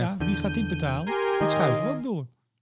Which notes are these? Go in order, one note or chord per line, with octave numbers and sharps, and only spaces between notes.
E2 D3 G6 D#7
G4 A#4 G#5 C6
D#3 D#5